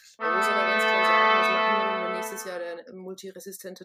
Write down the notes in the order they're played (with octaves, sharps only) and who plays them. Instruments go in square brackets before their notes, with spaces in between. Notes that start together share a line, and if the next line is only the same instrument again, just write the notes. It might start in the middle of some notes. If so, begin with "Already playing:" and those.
[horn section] A3 B3 A4